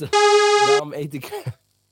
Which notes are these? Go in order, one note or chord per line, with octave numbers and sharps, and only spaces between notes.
G#4